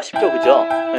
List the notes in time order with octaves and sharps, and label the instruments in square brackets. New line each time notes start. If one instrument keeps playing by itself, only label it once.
[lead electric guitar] E4 [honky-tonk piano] G5
[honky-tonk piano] G#5
G5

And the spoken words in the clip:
쉽죠, 그죠? 예.